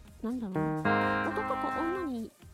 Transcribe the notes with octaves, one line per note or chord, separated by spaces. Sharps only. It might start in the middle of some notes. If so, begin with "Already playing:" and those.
D#3
G#2 A#3 C4
C4